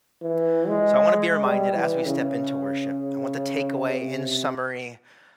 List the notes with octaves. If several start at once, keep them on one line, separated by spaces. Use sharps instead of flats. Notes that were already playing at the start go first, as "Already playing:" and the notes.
E3
G#3
G#3
G3
E3
C#3
C3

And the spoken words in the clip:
So I want to be reminded as we step into worship, I want the takeaway in summary